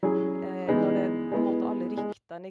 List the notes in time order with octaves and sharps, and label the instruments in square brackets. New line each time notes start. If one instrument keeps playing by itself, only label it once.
[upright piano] F#3 C#4 E4 G#4
E3 G#3 B3 D#4
G#3 B3 E4
G#3